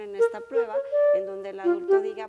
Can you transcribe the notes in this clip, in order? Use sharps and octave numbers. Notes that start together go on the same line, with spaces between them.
A#4
A#4
C#5
D5
F4
G4